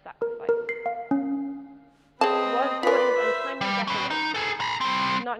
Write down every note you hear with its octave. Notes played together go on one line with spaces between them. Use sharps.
A#4
A#4
C7
F5
C#4
C4 G#4 B4 C#5 D#5 A5 D#6
F4 A#4 B4 D5 B5 C6
C5 E5
G3
C#4 B4
D#4
G#4 A4
A#5 B5
G3 C4